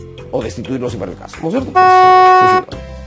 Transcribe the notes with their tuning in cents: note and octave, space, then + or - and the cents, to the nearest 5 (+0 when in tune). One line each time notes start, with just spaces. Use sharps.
F#4 +0 F#5 +0